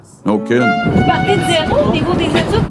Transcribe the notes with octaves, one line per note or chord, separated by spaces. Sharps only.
A3 C#4
F5
F#5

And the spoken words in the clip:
Aucune. Vous parlez de zéro au niveau des études?